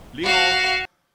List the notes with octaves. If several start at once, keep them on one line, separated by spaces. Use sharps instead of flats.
F#4 F5